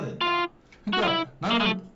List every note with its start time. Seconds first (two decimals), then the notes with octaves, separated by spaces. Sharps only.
0.21 F4
0.93 F#4
1.03 F4
1.08 E4
1.51 A#3
1.60 G#3
1.65 A3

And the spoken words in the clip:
된다. 그러니까 나는